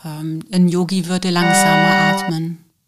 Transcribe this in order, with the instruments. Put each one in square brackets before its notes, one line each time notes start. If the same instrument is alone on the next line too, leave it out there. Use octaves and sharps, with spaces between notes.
[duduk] G3 [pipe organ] F#5 A#5